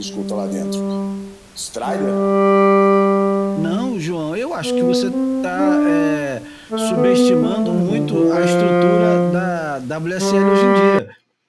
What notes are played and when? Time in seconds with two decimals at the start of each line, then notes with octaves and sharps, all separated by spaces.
0.01 G3
1.86 G3
4.64 B3
5.10 C4
5.56 D4
6.72 A3
6.96 B3
7.18 B3
7.41 A3
7.64 F3
7.87 D3
8.10 E3
8.34 F3
10.19 G3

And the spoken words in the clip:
escuta lá dentro? Strider? Não, João, eu acho que você está é, subestimando muito a estrutura da WSL hoje em dia.